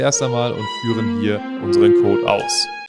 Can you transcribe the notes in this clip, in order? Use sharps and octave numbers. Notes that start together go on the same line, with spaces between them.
A#4
B5
A#3
C4
F3
A#4
G#5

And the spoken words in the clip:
erst einmal und führen hier unseren Code aus.